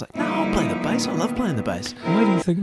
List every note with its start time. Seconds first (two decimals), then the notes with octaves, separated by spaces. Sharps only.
0.15 D3 F3 G3 A#3 D#4 E4
0.82 A#2 D#3 B3
2.04 D3 G#3 C4 E4 A#4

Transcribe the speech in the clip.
like, no, I'll play the bass. I love playing the bass. Why do you think